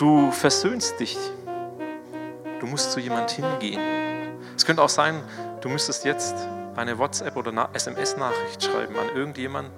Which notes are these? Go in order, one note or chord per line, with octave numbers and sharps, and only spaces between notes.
F4
G4
A#4
G4
F4
D#4
D#4
D#4
C4
A#3
C4
D#4
F4
A#4
F4
G4
A#4
G4
A#4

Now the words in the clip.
du versöhnst dich. Du musst zu jemand hingehen. Es könnte auch sein, du müsstest jetzt eine WhatsApp oder SMS-Nachricht schreiben an irgendjemand,